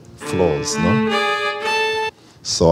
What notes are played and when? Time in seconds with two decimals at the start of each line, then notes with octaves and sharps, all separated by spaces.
0.21 D3
0.72 A3
1.08 G#4 D5
1.60 A4 A5